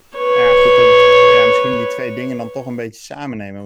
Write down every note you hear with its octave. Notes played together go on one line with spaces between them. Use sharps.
B4 C#5